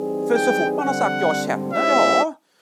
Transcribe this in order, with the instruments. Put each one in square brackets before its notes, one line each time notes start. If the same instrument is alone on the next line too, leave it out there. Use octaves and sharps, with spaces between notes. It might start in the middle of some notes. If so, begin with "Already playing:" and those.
Already playing: [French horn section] E3 G3 C4 D#4 G#4
[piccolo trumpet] G5
[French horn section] D3 G3 C4 [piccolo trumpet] F#5
[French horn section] G#3 C#4 E4 G4 C5 [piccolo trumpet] E5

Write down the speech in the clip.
för så fort man har sagt jag känner, ja,